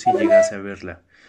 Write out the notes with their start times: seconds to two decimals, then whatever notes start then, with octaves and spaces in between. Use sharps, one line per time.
0.06 F#5
0.11 F#4
0.17 D5
0.23 E4
0.28 E5